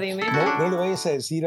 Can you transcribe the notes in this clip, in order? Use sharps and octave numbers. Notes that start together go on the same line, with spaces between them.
A4
E4
F#4
C#4
D4